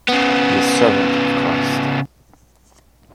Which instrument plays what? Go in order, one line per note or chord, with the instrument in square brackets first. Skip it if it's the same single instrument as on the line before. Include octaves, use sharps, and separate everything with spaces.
[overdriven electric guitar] C#3 B3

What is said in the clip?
be a servant of Christ.